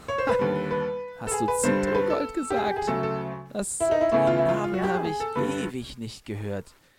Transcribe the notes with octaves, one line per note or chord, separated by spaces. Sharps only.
C#5
C5
B4
D#2 D3 G3
B4
A4
G#4
B4
G2 D3 G3 C5
C5
B4
A4
G4
G#4
G4
G#4
D2 C#3 F#3 A3 A4
A4
E4
D#4
E4
E2 C#3 E3 A3 E4
F4
E4
F4
F4
F#4
G4
G#4
G#4
A4
G2 D3 G3 B4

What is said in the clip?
Ha, hast du Citrogold gesagt? Das, den Namen Ja. habe ich ewig nicht gehört.